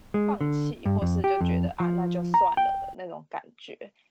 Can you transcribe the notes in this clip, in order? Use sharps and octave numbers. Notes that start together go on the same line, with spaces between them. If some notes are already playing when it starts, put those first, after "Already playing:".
G#3
D3
G2
F2
G4
F2
F3
A#5
G5